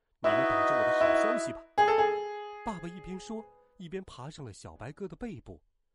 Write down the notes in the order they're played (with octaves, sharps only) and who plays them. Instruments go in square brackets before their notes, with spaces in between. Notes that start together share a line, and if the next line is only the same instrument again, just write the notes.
[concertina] D#4 F#4 B4 D#5 [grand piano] E4
[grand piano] E4
G#4
A4
G#4